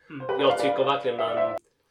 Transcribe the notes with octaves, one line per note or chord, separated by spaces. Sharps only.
C5
G4 B4
B4 D5
D5 F5
B4 D5
E5
D5
C5 E5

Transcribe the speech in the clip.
Mm. Jag tycker verkligen man...